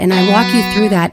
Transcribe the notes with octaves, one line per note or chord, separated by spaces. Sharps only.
F#3 B3 F#4